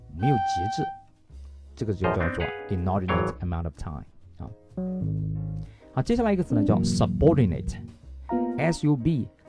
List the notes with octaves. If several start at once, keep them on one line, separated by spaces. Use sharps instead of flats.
G5
A1 F#2 F3 C5 D#5 A#5
B3 C4 D4 D#4
G#4 B4 F5 F#5
G#1 E3 F#3 C#5 F5 G5
F#3
G#1
C4 D4
F#2 A2 C3 E3 F#3 A#3
A#3 B3 F4 F5 A#5